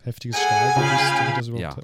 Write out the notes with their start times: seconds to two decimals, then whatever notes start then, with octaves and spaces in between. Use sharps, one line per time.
0.33 G#4 A4 F#5 G#5
0.77 C#3 F4 F5 G5 B5